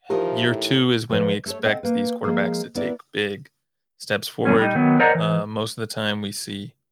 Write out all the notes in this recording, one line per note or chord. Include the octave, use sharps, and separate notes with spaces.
E3 F3 D#4 G4 A#4
A2
F3 G#3 B4 D5
A3 A4 C#5
C4 A4 D#5 E5 F#5
A#3 B4
F3 G#3 A#3 G#4
B3 E4 A#4 D5
F#2 D3 D#3 G3 B3 C#4
G3 D#4
D#3 F#3 B3
A#4 C5 D5 D#5 F#5 A#5
E3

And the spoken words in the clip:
year two is when we expect these quarterbacks to take big steps forward. Uh, most of the time, we see,